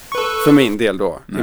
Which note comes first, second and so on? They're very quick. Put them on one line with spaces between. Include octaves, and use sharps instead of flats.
C#6 B4 A4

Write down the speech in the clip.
för min del då, Nej.